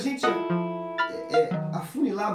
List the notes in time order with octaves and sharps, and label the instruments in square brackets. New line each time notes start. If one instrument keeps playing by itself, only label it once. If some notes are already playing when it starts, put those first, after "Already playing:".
[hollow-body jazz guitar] E4 F4 A4 [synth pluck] D#5 F#5 D#6
[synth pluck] F3
B5 F6 A6
F5
[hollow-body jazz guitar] D#3 F#3